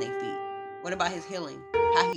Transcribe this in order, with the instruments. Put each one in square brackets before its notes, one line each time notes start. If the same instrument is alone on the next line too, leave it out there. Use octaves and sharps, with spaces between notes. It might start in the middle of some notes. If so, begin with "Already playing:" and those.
Already playing: [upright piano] G4
A#4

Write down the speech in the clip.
their feet. What about his healing? How he